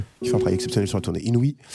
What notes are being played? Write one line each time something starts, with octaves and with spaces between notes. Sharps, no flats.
B2 F#4